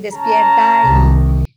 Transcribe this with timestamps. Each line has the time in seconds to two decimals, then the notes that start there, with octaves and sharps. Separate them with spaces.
0.14 C#4 A5 A#5
0.85 C2 D#3